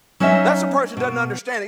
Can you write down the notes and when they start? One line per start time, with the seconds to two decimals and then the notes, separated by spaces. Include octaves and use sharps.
0.20 F#3 C#4 D#4 D#5 E5
0.97 B2